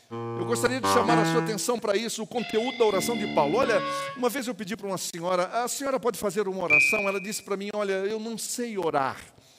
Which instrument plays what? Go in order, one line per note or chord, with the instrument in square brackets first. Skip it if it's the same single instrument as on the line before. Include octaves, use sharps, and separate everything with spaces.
[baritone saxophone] A#2
G2
E3
[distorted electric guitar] E5 F5
[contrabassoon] D2
[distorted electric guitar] D3 [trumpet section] C#5
[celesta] D7 D#7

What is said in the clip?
Eu gostaria de chamar a sua atenção para isso, o conteúdo da oração de Paulo. Olha, uma vez eu pedi para uma senhora, a senhora pode fazer uma oração? Ela disse para mim: Olha, eu não sei orar.